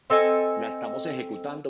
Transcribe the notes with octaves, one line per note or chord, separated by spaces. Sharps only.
C4 A4 D#5 G#5